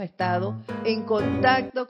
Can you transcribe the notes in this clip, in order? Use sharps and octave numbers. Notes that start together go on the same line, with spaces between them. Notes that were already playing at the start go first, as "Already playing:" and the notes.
A2
G#2 A#3 B4
A1 F#2 A#2 G#3 B3 C#4
G3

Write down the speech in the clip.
estado en contacto